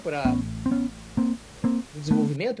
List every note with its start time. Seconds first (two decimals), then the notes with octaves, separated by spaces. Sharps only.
0.25 A1 A2 B3 C#4
0.66 C4
0.71 B3 C#4
1.17 A#3 C4
1.64 A#3 C4
2.11 A3 B3